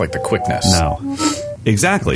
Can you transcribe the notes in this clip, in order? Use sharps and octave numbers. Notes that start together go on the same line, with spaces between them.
A#4 C5 G5
B4 D#5 F#5 G#5
D5 F#5 G#5
C#4
D4 D#4 A#5 E6
D5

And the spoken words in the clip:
like the quickness. No. Exactly.